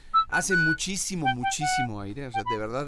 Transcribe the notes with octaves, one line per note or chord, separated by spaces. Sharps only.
E6
F#6
F#6
G5
G5
F#5
G5
B5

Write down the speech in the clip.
Hace muchísimo, muchísimo aire. O sea, de verdad